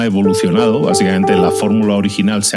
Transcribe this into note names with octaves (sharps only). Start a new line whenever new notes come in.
A4
A4
G4
G4
A4
G4